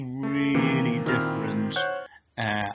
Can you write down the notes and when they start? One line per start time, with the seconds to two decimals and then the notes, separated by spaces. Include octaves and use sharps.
0.23 A3 A4
0.55 C3 D#3 E3 A#3
1.06 A#2 D#3 C4 E4 F6
1.76 C5 C#5 F#5 F#6 G6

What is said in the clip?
really different uh,